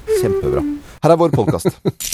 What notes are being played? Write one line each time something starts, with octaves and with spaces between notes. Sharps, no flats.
A4
F#4
G4
F#4
D4